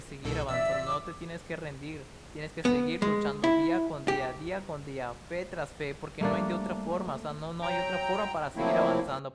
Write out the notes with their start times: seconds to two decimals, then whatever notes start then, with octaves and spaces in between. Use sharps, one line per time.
0.24 C2 B2 A4
0.49 A1 D5 E5 E6
0.86 D6
2.65 B3
3.02 G#3
3.44 E4
4.08 G4
6.21 G3 A3 A#3 D4
7.62 F#3 G5 A#5
8.56 F3 F#3 A3 A#3 C4 E4